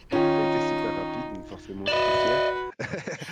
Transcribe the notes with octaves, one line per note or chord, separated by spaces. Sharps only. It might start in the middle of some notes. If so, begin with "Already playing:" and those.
D#3 C#4 D#4 F4 G#4
F#4 B4 D5 D#5 E7